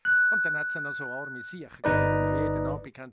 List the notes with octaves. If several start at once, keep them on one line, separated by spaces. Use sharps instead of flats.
F#6
G1 D#4 B4 D5